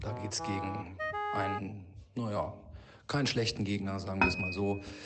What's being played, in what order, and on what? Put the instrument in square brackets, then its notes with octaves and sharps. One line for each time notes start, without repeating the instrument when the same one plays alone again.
[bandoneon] B2
E3
D#5
G#4
[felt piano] D#7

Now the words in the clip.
Da geht's gegen ein, naja, keinen schlechten Gegner, sagen wir es mal so.